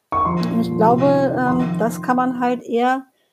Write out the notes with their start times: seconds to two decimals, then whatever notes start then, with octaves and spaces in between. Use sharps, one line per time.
0.12 C#6
0.25 F3 C6
0.41 A#2
0.56 A#2
0.72 F3
0.86 C3
1.02 D#3
1.18 D#3
1.32 D#3
1.47 F3 C6
1.63 F3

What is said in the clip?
Und ich glaube, ähm, das kann man halt eher